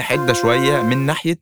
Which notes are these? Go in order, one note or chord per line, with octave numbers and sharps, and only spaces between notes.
F4 C5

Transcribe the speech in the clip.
حدة شوية من ناحية